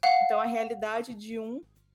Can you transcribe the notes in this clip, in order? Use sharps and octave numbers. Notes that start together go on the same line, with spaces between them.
F5 F#5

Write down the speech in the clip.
Então a realidade de um